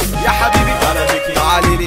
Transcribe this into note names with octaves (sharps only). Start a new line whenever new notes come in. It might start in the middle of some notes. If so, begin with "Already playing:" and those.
D#5 G#5
C#5
F#4 C#6